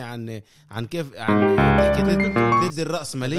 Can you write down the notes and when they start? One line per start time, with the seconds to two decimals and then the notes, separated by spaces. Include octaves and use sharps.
1.28 G#2
1.42 G4
1.58 C#2
1.78 D5
1.98 G3
2.20 C7
2.36 A#2
2.52 C#6